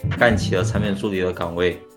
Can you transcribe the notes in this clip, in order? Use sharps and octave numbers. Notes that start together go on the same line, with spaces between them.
F#2 A2 D3
F3 B3 C#4
B1 F#2 B3
G#2 E3 G3
A2
E2 A#2 E3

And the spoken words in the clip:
干起了产品助理的岗位，